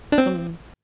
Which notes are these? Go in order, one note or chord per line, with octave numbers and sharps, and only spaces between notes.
D4
C4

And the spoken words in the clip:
Som